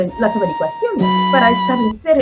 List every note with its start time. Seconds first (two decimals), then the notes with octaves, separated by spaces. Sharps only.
0.14 A#5
1.01 F#3 B5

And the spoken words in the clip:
las averiguaciones para establecer